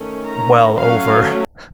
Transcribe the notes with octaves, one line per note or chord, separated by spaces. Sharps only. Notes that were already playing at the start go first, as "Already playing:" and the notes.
Already playing: D#3 A3 C#4
A#5
F#3 A3 C#4 F5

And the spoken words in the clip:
well over